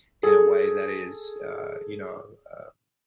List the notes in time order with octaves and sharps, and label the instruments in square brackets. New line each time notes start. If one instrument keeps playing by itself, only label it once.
[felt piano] G#4 A4